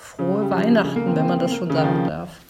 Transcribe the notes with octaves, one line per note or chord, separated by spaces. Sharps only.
C#3
G3
F3
C#3
A#3
C4
C4
A#3
C#3
D#3
F3
D#3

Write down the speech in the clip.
frohe Weihnachten, wenn man das schon sagen darf.